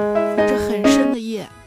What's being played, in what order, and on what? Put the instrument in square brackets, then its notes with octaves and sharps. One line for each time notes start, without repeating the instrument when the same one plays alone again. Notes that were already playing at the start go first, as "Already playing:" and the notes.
Already playing: [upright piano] G#3
[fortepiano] E4 E5
[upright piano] G#3 [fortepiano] D#4 D#5
[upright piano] C#4 [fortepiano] D#4 D#5